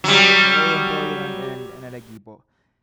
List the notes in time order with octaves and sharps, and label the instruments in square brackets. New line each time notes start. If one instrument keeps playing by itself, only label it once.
[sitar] F#3 G3